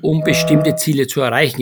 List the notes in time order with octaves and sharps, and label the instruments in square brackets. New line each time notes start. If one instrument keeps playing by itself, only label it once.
[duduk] E3 [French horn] D#5